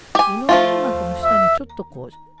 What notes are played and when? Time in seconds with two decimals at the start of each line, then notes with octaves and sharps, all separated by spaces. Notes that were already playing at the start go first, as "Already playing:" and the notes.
0.15 G4 G#5
0.49 F3 A3 F4
1.24 E5